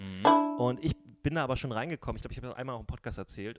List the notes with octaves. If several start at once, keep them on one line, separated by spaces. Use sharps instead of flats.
D4 E4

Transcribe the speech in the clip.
Mhm. Und ich bin da aber schon reingekommen. Ich glaube, ich habe das einmal auch im Podcast erzählt.